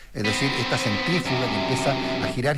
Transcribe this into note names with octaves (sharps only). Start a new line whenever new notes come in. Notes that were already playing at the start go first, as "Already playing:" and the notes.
B3 C4
F#2 C3